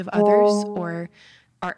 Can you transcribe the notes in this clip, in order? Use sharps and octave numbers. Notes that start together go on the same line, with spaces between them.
G#3